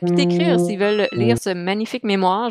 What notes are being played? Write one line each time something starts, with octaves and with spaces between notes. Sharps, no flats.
F3
E6
A#2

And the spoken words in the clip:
Puis t'écrire s'ils veulent lire ce magnifique mémoire.